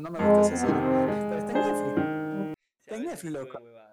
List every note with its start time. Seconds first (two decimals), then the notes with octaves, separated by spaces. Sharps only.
0.19 F2 G#3
0.49 C4
0.57 B3
0.63 C3 G#3
0.68 D#3 B3
0.79 C4
1.08 G#3
1.53 D4 G#4 C5
1.97 D#3
2.33 G3